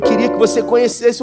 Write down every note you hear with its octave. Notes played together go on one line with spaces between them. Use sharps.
D4 F4 F#4 B4 C#5 D5